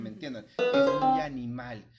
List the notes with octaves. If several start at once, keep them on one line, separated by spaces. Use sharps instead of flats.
B3
C#4
C5
C4